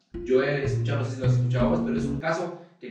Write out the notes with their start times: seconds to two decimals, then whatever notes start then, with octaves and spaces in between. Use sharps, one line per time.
0.14 F4
0.64 A#2
1.24 B2
1.60 A#3
1.97 C#2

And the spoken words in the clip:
yo he escuchado, no sé si lo has escuchado vos, pero es un caso que